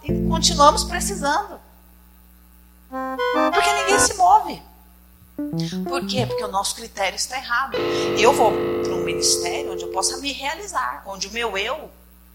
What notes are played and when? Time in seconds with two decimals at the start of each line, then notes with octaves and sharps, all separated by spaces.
0.08 A#1 F3 A3
2.92 C4
3.18 B4 C6
3.35 C4 D#4 A5 D6
3.52 F5 G#5 C6
3.78 C#5 E5 C6
3.90 C4 D4 F4 B4 A5
5.39 D4
5.53 E3
5.72 F#3
5.86 F4
6.02 G3
6.18 B2
6.30 B4
7.74 F4 A4 B4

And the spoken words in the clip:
continuamos precisando. Porque ninguém se move. Por quê? Porque o nosso critério está errado. Eu vou para um ministério onde eu possa me realizar, onde o meu eu